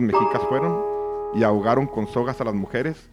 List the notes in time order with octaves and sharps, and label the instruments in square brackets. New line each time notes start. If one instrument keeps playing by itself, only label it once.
[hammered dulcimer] E4 G#4 D5 [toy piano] G4 A#5 D6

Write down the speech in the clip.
mexicas fueron y ahogaron con sogas a las mujeres